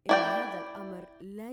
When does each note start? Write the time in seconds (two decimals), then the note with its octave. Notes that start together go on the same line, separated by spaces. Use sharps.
0.09 E4 D5 G5